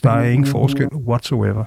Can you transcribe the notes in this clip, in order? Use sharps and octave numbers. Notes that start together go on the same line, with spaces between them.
C#3
C#3
C#3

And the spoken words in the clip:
Der er ingen forskel whatsoever.